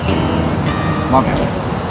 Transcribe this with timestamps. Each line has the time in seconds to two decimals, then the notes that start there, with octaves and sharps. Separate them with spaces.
0.08 E2 G2 G3 A3 D#4
0.66 D#3 D5 D#5
1.27 G1